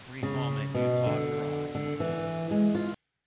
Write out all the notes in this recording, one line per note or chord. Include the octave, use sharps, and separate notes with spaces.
C#3
B2
D3
D3
E3
G#3
F4